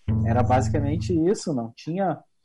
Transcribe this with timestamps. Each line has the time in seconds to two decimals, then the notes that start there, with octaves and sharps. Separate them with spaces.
0.08 F1 A2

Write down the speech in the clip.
Era basicamente isso, não tinha